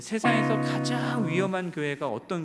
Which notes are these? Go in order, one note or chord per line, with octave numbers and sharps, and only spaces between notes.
C#3 B3 D#4 F4